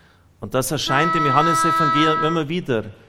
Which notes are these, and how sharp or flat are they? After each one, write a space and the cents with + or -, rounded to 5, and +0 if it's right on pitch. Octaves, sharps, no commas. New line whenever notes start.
E4 -20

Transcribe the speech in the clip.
Und das erscheint im Johannesevangelium immer wieder.